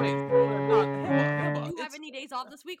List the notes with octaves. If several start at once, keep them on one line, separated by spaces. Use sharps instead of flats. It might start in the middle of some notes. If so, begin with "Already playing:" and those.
Already playing: C#3
C#3 B4
A4
D3 C#4